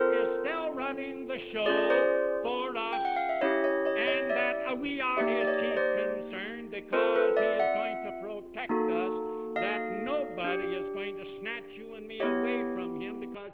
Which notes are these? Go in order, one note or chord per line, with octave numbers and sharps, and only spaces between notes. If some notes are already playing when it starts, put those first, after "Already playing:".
Already playing: C4 F4 A4 A#4 C5
C#4 F4 G#4 D5
D#5
C5 D5
G5
F#5
F5
E5
C#4 E4 G4 C#5 D#5
C#5 D#5
C#5 D#5
C#5 D#5
D5 E5
A#3 D#4 G4 D5 E5
D5
C#5 D#5
D#5
C5 D5
C4 F4 A4 A#4 C5
A4 B4
D5 E5
E5 F#5
A#3 D#4 F#4 A4
D#5 F5
D4 G4
B3 E4 G4 C#5 D#5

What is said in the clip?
is still running the show for us and that uh, we are his chief concern because he is going to protect us, that nobody is going to snatch you and me away from him because